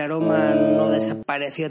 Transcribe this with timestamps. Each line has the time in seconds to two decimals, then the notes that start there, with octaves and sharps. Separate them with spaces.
0.20 A2 D#4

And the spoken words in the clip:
aroma no desapareciera